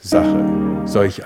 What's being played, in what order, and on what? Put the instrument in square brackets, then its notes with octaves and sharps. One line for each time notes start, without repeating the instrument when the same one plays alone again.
[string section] D#2 C#3 G3 A#3 [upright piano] D#4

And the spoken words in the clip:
Sache, solch